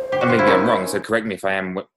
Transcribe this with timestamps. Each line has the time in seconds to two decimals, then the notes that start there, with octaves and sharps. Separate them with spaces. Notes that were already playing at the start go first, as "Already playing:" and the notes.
Already playing: C5
0.12 G4
0.21 F#4
0.29 F4
0.39 E4
0.47 C#4 D#4 A#4